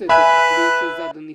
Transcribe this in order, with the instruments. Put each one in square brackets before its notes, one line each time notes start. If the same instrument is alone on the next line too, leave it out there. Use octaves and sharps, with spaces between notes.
[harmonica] B4 [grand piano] E5 G#5 F#6 [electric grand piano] B5